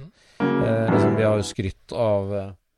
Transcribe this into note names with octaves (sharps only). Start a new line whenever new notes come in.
C#3 F#3 A#3
F#2 D3 G3 B3 E4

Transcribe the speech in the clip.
Mm. Eh, liksom, vi har jo skrytt av